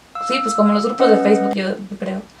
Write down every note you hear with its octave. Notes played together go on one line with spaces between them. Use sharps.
F5 E6
C#4 B4 D#5 F#5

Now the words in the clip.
sí, pues como los grupos de Facebook, yo creo.